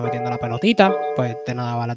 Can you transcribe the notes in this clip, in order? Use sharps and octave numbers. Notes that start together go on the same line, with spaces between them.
A4 D5 F#5
A4 D5 F#5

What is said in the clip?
metiendo la pelotita, pues de nada vale